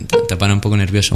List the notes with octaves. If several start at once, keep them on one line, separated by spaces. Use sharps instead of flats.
A#4